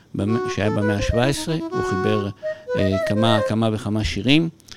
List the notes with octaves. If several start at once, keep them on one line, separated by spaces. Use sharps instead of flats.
E4
F#4
A4
B4
C5
D#5
E4
D#4
E4
E4
F#4
D#5
B4
D#5
E5
D#5
C5
D#5
C5